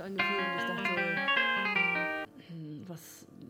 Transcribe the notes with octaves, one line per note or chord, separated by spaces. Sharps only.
G3 F4
C#4
A#3
G3
F4
G3 G4
C#4
C#5
A#3 G#4 C5
G3
G#4
F3 G4 A#4
D#4